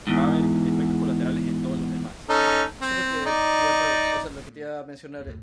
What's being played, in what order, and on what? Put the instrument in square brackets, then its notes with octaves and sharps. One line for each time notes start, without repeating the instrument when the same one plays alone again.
[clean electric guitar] E2 G#2
[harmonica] C#4 D#4 A4
C4
D#4 D5